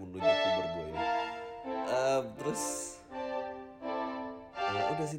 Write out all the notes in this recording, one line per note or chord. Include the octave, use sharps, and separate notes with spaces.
D4 A4 E5 A5
A#3 E4 A#4 F5 A5
C4 E4 A4
D4 F4 A4 C5
C4 G4 D5 A5
C4 E4 A4 D5
G4 D5 F5 A5